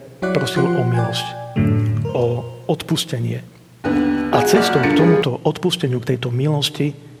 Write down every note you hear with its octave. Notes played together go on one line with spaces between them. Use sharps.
F#3 E4 F#4 C#5 D5 F#6
F3 F4 G4 C5 F#5 F#6
D5 G5 G#5
F#2 A2 D3 F#3 A3
A#4 C5
D#2 D3 B3
B1 G#3 F#4 G#5
F#1 F#4 D5 F6
G2 D3 F4 A#4 A6 C#7
F3 G3 G#4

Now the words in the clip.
prosil o milosť, o odpustenie. A cestou k tomuto odpusteniu, k tejto milosti,